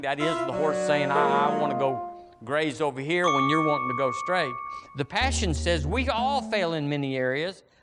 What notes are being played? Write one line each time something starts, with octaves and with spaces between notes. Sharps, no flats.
E4 F4 E5
F#3 D4
G#3 A#3 F4 D#5
C#6 D6 C#7
D#2
A3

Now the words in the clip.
That is the horse saying, I, I want to go graze over here when you're wanting to go straight. The Passion says we all fail in many areas,